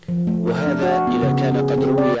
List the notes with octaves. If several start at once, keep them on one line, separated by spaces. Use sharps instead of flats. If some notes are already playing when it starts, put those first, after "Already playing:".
F3
A3
A#4
D4
F#4
B3
C#3
G#4
C4
D5